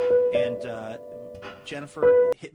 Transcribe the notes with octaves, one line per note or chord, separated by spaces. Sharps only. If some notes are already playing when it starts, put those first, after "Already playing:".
Already playing: B4
B4
D5
B4